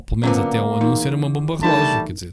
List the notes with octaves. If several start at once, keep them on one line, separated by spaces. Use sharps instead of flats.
F#2 D3 A#3 B3 C#4 F4 C5
E2 D#4
G3 A3 D4 D#4 A#4 A5